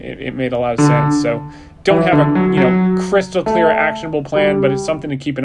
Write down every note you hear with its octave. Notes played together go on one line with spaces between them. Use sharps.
D3
E3
D3
F#3
F#3
A3
G3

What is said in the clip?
it, it made a lot of sense. So don't have a you know crystal clear actionable plan, but it's something to keep an